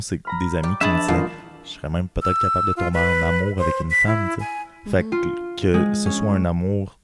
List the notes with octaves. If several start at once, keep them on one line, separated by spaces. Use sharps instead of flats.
A#5 B5 F6
G4 D5
F3 D4 G#4 B4 E5 A5 B5 F#7
D#1 A#2 E3 G3 D#4 F4 G5 C7
E6
F4
B4
C5
B6
E4
G#5
F4
G#3
C#4